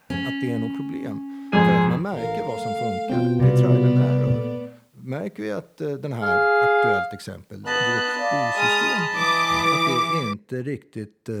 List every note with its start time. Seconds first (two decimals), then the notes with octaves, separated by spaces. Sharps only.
0.10 C#4
1.52 F2 G#2 G#4 D#7
2.13 A1 A#4 F5
2.48 A3 F5
3.10 B2 C4 F4 G5
3.39 C3 G3 B3 D5
4.27 A#2 A3
6.22 G#4 F5
7.66 B3 D#5 A5 B5 F#6
8.18 D5 F5
8.58 G#3 D#6 F6
9.13 E3 D6 D#6